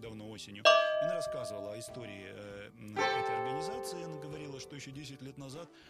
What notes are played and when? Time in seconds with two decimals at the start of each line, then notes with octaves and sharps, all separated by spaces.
0.65 D#5 E5 D6
2.96 G4 A4 C5